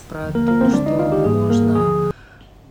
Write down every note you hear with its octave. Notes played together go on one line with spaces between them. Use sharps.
D#2 D3 F3
A#3 A#4
A#3 A#4
C4 C5
D2 D3 G#3 D4 D5
D#4 D#5
F4 F5
G4
G#2 G3 A#3 G#4
A#3 A#4
D#2 D3 F3 G#4